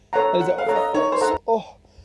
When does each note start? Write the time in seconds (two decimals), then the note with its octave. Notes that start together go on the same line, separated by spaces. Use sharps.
0.13 A4 C#5 F#5 A#5
0.40 F4 F#5
0.58 F5
0.67 A4 C#5 F#5 A#5
0.76 D#5
0.94 D#4 C#5
1.12 C5
1.21 A4 F#5 A#5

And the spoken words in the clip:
Eller såhär, åh för fan jag så, åh.